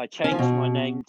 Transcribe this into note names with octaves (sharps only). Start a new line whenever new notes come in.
C#4
F3
B2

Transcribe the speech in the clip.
I changed my name